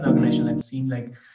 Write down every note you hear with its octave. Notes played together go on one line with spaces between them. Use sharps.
D3 F#3 A#3 D#4